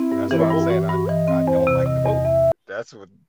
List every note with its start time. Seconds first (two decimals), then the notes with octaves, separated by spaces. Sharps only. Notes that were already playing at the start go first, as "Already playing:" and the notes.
Already playing: C4 E4
0.12 G2
0.31 E3 E4
0.50 G2
0.70 E3 F#4
0.81 G4
0.89 G2 F#4
1.09 E3 D#5
1.28 C4
1.47 E2 C5
1.67 C3
1.86 C3 D#5
2.06 E2
2.25 E2 E5